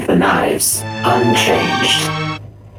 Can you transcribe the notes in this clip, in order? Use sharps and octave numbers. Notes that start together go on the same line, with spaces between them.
A2 A5
G5 A#5 C#6 D6 G6
D#3 C#6 E6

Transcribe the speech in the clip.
the knives unchanged?